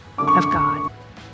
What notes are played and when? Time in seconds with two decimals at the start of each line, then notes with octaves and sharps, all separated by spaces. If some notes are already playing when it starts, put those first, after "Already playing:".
0.18 F#2 D3 A3 D4 D6
0.27 C#6